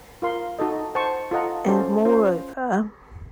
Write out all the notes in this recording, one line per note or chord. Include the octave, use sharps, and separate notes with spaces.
F4 A#4 F5 C6
D#4 F#4 A4 D#5
C5 F#5 A5 C#6
F4 A4 D#5 F#5 A#5
C#4 F#4 A4 C5
C#4 F4 C5